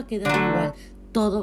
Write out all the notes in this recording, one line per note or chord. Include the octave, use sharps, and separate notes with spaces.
D3 F#3 A3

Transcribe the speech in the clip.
a quedar igual, todo